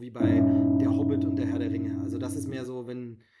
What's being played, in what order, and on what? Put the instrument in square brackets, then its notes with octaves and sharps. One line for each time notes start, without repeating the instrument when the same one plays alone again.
[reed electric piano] G2 A#2 B3 C#4 D#4 E4